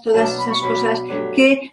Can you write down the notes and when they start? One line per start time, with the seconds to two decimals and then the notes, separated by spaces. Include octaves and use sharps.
0.13 B2 F#3 B3 D4 A5
0.38 B5
0.50 C#6
0.61 B2 F#3 B3 D4 B5
1.09 G2 F#3 A3 D4